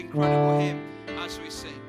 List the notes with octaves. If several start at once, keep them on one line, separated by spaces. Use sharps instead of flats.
D3